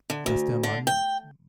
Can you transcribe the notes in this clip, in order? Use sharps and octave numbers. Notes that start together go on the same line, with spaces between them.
D3
D2
D3
G5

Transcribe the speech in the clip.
dass der Mann,